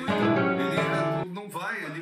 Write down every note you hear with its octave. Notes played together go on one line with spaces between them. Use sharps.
G#3 D4 D#4
B2 E4 B4
F#3 C#4 G4
D3 E3 D5